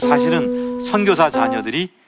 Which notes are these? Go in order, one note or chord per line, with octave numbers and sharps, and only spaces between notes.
B3
C4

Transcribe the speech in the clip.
사실은 선교사 자녀들이